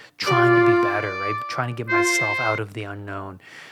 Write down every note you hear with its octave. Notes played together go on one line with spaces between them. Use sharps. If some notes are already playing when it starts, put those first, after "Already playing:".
F4 G4 D5
D5
F4 C5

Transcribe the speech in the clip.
trying to be better, right? Trying to get myself out of the unknown.